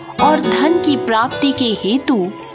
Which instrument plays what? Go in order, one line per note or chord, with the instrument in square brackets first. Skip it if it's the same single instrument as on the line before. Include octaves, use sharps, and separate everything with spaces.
[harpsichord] G3 B3 G#5 C#6 D#6
F#3 B3
D4 B4